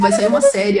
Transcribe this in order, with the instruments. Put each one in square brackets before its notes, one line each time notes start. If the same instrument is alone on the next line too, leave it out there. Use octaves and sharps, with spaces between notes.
[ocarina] A#5
E5
D#5
D5
C#5